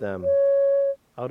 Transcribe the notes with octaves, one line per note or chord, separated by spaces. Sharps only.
C#5